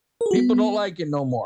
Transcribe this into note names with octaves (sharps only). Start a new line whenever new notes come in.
A#4
G#4
F#4
B3